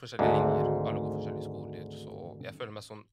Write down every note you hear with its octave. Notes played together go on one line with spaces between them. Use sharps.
G#1 D2 G#2